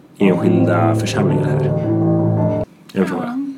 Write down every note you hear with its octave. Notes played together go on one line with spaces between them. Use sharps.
A1 D4
A2 E3
A1 C4
A2 E3
E1
D2 C3
E1 D4
D2 C3
A1
A2 E3
A1
A2 E3
F1 D4